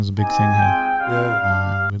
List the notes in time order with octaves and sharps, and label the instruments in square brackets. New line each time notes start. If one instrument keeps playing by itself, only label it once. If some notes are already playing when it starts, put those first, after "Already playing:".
[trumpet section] C4 D#4 G4 G#5
G#3 C4 F4 G5
G3 C4 F4 F5
G3 D4 G4 F5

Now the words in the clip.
is a big thing here. Yeah, Uh, we've